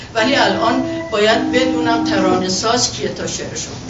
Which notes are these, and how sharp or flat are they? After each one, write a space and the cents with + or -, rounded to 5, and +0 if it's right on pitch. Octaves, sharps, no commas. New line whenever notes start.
E4 +0 E5 +0
C4 +0 D#4 +20